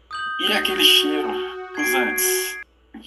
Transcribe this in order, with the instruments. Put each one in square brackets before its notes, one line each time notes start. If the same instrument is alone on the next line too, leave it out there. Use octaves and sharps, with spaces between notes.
[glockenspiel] D#6 G6 F#7
[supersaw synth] F#4
[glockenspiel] G#6 C7 D7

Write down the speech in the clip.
e aquele cheiro para os antes.